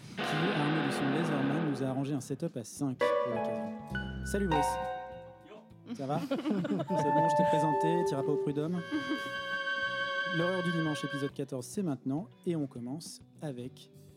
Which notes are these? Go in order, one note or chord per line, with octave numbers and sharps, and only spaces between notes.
G#3 B3 F4
B4 C#5 D5
A3 G#5
C2 F#6
C5 F#5 G5 A#5
D5 A5
G4
G4
C#5 G6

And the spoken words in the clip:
qui, armé de son Laserman, nous a arrangé un setup à 5 pour l'occasion. Salut Brice Ça va C'est bon, je t'ai présenté, t'iras pas au prud'homme L'horreur du dimanche, épisode 14, c'est maintenant, et on commence avec